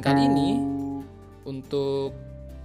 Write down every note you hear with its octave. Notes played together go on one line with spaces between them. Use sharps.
C#3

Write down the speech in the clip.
kali ini untuk